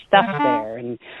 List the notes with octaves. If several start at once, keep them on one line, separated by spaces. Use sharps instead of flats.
F3
A#3
G3
D3
D4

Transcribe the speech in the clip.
stuff there and